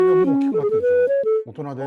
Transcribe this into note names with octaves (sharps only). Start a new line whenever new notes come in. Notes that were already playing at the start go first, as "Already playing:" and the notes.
Already playing: F#4
C#4
A4
G#4
A4
B4
C#5
A4